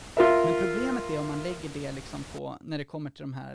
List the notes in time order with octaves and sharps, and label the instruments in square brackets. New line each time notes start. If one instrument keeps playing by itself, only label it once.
[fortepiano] F4 A#4 E5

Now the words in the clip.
Men problemet är om man lägger det liksom på, när det kommer till de här